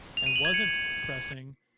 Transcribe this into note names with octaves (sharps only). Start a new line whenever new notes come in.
F7
D#7
F#7
G#6
C#7